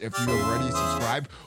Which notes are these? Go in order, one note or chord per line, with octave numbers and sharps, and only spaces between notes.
G4 D5 F6
E2 C#3 F4 E5 C6
G#4 C5 D#6
G#3 C#4 F4